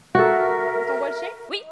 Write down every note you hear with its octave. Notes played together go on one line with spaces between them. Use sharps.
F#4 A4 A#4 E5